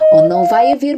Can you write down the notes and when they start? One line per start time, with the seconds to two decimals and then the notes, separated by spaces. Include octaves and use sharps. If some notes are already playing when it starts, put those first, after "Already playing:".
Already playing: D#5
0.33 F5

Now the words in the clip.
onde não vai haver